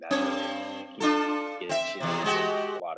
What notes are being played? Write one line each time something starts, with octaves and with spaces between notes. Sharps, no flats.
G2 C4
D4 F4 A4
C4 E5
E2 C3
G#3 F#4 G4